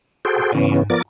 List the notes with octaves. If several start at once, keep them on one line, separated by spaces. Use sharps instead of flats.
F#4 G#4 A4 C5 G5
C#3 E3 B3 C#4
F3 B3 A#4 D5 A6